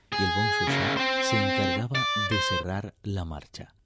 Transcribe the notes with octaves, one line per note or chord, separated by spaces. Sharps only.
G#4
C#3 A#3
C4 C5
D5
C5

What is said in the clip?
y el bonzo Sha se encargaba de cerrar la marcha.